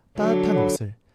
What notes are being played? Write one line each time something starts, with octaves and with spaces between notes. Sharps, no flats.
D3 F#3 F#4
A4 C#5 F#5 B5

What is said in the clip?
따뜻한 옷을